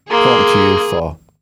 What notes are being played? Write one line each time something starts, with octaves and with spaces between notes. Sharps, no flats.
A#3 G#4 C6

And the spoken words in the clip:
talking to you for